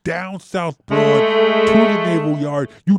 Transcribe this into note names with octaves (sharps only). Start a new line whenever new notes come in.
G#3 A3